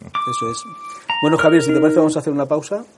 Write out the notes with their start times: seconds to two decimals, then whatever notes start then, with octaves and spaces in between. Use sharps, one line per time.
0.15 D6
1.10 A#5
1.39 A#4 F6
1.69 D#4